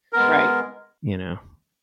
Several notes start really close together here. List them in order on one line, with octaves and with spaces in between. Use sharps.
A#4 B3 G#3